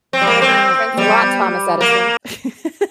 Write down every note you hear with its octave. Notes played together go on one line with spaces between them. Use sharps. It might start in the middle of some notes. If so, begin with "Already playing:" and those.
C4
G3
A#3
C4
G3
A#3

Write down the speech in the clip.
yeah. Thanks a lot, mm-mm. Thomas Edison.